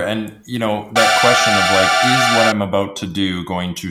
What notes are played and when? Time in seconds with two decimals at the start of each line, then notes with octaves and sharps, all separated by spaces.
0.96 E5 F#5 G5 D6 F6 A6